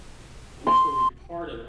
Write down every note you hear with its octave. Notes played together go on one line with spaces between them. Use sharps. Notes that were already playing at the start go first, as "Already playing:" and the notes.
C6